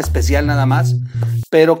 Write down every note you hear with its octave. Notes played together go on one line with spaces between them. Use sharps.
D#2
B2
A#2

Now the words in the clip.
especial nada más, pero